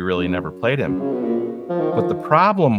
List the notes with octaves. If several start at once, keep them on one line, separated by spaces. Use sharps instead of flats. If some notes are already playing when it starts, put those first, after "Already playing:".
F#2
F#2
C#3
B2
A#2
F3
D#3
F3